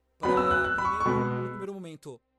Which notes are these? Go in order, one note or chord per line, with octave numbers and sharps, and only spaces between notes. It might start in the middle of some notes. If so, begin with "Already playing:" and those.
F#2 F#3 B3 B5
E6
F#6
F#6
B5
C#6
C#6
B2 G#3 B3 B5